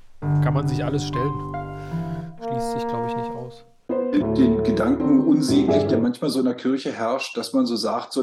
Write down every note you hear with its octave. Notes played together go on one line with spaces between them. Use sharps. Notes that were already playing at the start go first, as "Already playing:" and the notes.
G1
B3
C6
F5
E3
A#3
B3 C5
D2 A2 A3
D3 D#3 C4 D4
E1 C4 D#4 G4
G2 D3 G#4 D5 E5
A2 D#3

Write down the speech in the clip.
kann man sich alles stellen. Schließt sich, glaube ich, nicht aus. Den Gedanken unsäglich, der manchmal so in der Kirche herrscht, dass man so sagt, so,